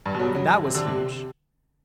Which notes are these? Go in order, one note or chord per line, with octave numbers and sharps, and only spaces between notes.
G2
B2
F#3
G3
F#3
D3
C3
D3
C3